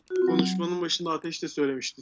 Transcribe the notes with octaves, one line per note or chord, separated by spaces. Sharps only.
F#4
F4
C4
F#3